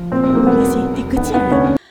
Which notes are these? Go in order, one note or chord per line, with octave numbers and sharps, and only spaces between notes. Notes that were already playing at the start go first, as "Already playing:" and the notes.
Already playing: F3
A#2 C4
C4
B1
A#3
E2 B3
F#3
E1
E1
D#3 B3
C3 B3
D2 C#4